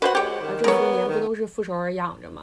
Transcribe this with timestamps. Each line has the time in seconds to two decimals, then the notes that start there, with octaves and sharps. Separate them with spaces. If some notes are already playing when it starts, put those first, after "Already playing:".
0.02 F#4 B4 C5 F#5
0.15 G#3 G4 C#5
0.41 D#3
0.64 B3 A#4 C#5
1.08 D#3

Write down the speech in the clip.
啊，这么多年不都是傅首尔养着吗？